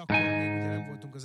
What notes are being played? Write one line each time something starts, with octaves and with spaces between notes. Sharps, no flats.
G#2 D#4 G#5